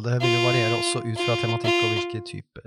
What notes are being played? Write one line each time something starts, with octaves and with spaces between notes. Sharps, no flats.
F4
F4
F4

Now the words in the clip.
det vil jo variere også ut fra tematikk og hvilke type